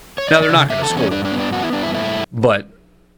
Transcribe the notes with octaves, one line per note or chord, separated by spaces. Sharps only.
C#5
E2 D5
D5
C#3
C#3 E5
A4
E2
C#4
G2 D4
D4
B3
D4
B3 F#4
E4
G2 D4
E4
A3 E4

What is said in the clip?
Now they're not going to score, but